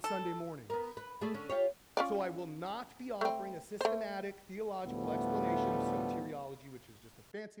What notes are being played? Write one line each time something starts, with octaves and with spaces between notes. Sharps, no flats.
A4
B3 A#4
B4
A3 G#4 D5
D3 C#4
F4 G4 C#5
C#4 F4 D5
A3 C4
A3 C5
D2 A2 F3 G3 A3 B3